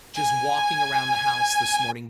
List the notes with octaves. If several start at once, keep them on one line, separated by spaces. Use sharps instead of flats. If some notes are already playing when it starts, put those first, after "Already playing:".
G#5